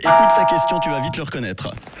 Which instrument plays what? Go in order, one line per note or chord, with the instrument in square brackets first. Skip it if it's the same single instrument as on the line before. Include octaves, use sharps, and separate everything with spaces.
[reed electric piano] E5 G#5 A#5 D6 F6 F#6